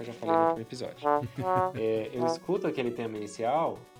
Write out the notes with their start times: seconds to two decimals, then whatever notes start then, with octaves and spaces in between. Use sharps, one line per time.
0.27 E3
1.04 D3
1.42 F#3
2.20 E3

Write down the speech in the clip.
eu já falei no último episódio. é, eu escuto aquele tema inicial